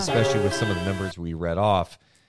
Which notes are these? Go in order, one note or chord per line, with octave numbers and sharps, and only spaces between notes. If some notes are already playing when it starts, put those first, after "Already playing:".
C#3 C#4 G4 G#4
E4 G6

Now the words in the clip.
especially with some of the numbers we read off.